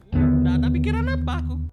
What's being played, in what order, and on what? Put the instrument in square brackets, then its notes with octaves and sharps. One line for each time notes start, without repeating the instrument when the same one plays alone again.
[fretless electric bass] D#2 D3 F#3 B3